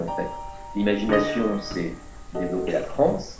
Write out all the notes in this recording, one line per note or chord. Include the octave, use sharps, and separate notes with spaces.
D5 G5 A#5
D3 D#5
F#4 A4 D#5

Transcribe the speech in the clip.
en fait. L'imagination, c'est développer la transe.